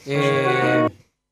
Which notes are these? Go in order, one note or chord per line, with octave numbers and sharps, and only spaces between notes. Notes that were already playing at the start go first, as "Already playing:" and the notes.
D#3 C#5
F#4
A#3 D#4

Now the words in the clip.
Eh,